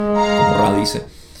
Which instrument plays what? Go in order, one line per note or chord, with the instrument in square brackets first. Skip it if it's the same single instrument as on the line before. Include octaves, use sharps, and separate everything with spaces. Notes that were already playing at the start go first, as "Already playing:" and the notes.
Already playing: [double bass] G#3
[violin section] F5 A#5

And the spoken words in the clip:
como Ra dice.